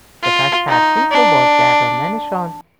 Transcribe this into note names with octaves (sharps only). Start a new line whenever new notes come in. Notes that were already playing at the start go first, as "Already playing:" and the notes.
F4
D#4
D4